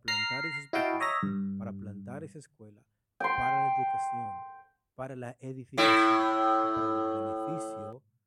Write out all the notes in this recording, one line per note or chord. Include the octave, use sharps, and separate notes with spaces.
A#5 F6 C7
E4 F#4 D#5 F5 G5 A5
C#5 D#5 E5 A#5 A#6
G2
G5 C6
A2 E4